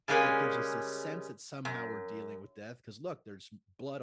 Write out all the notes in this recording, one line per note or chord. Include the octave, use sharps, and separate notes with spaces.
C#3 G3 G#3 A#3 C#4
F#2